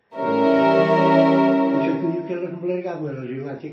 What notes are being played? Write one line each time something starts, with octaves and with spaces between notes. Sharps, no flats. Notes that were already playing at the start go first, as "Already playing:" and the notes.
E3 G3 C#4 A#4 E5